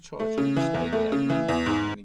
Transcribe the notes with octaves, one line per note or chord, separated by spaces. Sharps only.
A3
C#3
E3
E2
A3
C#3
E3
E2
G#2